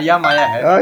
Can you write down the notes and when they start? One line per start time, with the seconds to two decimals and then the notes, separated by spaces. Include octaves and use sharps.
0.24 F5
0.31 G6
0.38 A#5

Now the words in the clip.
या माया है। हाँ,